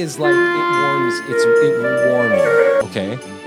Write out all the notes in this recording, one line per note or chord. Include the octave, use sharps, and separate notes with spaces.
F4
A#4
D5
D5
D5
C#5
A#4
C#5